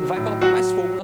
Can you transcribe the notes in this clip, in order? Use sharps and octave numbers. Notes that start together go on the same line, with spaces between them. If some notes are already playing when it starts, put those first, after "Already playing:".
Already playing: D#3 F#3
A2
F#3 F#4 F#5